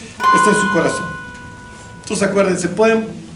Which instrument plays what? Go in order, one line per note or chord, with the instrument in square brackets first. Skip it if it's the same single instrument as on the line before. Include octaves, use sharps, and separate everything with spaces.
[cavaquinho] B4 C6